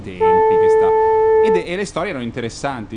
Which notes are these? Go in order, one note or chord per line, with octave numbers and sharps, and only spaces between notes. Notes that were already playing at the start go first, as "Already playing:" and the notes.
A4